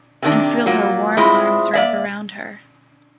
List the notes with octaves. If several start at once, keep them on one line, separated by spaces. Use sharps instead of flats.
C3 D#3 D4
F#3 A#3 F4
A2 G3 G#3 C4 E4 F4
A#3 D5 E5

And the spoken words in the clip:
and feel her warm arms wrap around her.